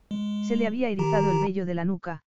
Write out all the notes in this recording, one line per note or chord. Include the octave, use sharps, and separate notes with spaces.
G#3
D#3 G4 A#5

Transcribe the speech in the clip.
Se le había erizado el vello de la nuca,